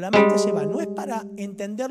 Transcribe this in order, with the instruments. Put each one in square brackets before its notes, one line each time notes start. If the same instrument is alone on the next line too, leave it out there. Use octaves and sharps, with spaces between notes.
[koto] G3 G#3